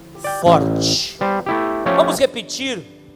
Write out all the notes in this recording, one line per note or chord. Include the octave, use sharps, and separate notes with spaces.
D5 G5
A1
G3 C5
A3 E4 G4
F3 A3 C#4 G4 C#5